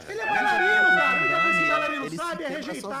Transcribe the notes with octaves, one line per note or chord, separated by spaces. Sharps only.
A5
G#5
F#5
G#5
F#5
E5
E5
D#5